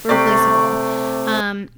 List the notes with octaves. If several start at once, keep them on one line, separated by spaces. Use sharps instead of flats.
C3 A3 D5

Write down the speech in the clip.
replaceable. Um,